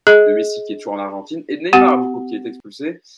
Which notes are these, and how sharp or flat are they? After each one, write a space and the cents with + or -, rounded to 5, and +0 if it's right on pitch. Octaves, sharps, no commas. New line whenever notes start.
G#4 +20 D#5 +20
C4 -45 G4 -30 F#5 +0